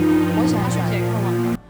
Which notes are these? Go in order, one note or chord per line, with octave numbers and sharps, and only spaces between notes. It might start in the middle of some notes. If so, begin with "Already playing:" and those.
Already playing: G2 F3 D#4
A#2 F3